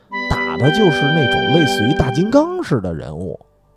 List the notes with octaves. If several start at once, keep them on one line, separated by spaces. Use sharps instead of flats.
G3 B3 B5
G5